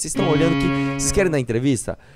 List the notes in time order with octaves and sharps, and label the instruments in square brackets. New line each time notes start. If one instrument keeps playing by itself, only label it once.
[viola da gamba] C#3 C#4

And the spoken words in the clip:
Vocês estão olhando que. Vocês querem dar entrevista?